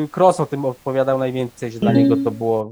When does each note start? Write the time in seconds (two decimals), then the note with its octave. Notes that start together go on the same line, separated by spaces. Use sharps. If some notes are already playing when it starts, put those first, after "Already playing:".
1.82 G#3
1.89 B2
1.95 C#4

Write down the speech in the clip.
Cross o tym opowiadał najwięcej, że dla niego to było,